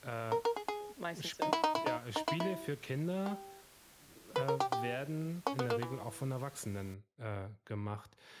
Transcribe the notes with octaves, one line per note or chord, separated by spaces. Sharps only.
A#4
A#4
G#4
G#4
D#4
E4
D#4
E4
D#4
D#4
E4
E4
G4
B4
A#4
G4
G4
C#4
B3
A#3
E3